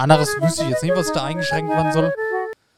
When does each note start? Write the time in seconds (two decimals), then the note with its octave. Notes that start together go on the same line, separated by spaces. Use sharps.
0.08 B4
0.24 G#4
0.39 E4 E5
0.56 E4 D#5
0.71 B4 D#5
0.87 G#4 C#5
1.04 D#4
1.20 D#4
1.35 C#5
1.51 G#4 G#5
1.67 D#4 G#5
1.82 D#4
1.98 C#5
2.15 A4
2.30 F#4